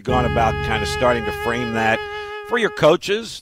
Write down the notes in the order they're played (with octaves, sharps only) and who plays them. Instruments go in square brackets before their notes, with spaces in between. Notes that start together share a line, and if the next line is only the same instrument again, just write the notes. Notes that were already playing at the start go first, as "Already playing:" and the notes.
[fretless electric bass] F1 C#2 [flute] G#4